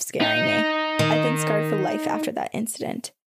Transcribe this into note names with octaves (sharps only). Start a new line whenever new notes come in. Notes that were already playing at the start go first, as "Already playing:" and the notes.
D#4
D#3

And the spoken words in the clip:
scaring me. I've been scarred for life after that incident.